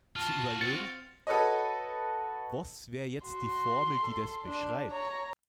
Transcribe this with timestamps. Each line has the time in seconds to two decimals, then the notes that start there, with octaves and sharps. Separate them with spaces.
0.16 F4 F#4 A5 F6 E7
0.61 C4 F5 A6 C#7
1.27 F#4 A4 B4 C#5 D#5
3.25 F#4 C6
4.01 A4
4.45 D4
4.91 C#5 A#5